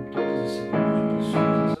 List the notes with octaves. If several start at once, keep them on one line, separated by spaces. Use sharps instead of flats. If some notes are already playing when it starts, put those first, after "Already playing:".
Already playing: G#3 C#4 F4
G#3 C#4 F4 A#4
A2 E3 G#3 C#4 E4
A2 E3 G#3 C#4 E4